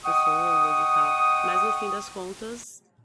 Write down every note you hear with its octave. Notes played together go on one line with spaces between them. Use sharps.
D#5 F#5 G5 C#6 D#6